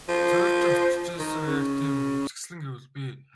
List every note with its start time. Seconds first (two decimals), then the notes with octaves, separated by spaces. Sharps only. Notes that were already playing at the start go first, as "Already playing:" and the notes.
0.09 F3
1.19 D#3
1.47 C#3